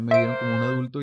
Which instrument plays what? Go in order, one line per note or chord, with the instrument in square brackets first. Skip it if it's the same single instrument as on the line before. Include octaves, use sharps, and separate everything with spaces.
[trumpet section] A#3 C5 [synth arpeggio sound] E5 D7